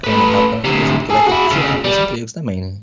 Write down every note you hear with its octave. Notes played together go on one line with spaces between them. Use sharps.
A3 B4
D2 C3
G#4 A4
E4 F#4
D2 C#3
G3